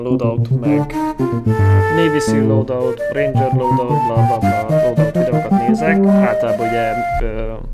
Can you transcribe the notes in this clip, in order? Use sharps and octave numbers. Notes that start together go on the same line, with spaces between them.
C3
A#2
A#2
C3
D3 D4
D#4
C3 F4
A#2
A2 A4
G2
A2
A#4
D5
D#5
A#2 G5
C3
A#5
C3
D3 A5
A#2 G5
G2 F5
D#3 D#5
D#3 D5
F3 D#5
D#3 F5
G3 G5
A3
F5
G3
D#5
D#5
F5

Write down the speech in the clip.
loadout, meg Navy Seal loadout, Ranger loadout, bla bla bla loadout videókat nézek, általában ugye ö,